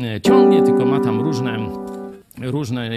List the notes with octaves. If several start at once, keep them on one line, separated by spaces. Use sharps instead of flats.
G3 B3 C#4 G4